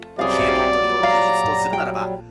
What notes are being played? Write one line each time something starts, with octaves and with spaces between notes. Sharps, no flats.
F#2 C3 F#3 G3 G#4 D5 F5
F5 A#5
G5